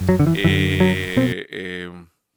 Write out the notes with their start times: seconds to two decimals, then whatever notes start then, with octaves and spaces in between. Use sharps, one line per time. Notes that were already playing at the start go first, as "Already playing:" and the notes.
Already playing: F#2
0.09 F#3
0.20 D3
0.27 E3
0.44 F#2 D3 E3
0.80 F#3
1.16 B2 C4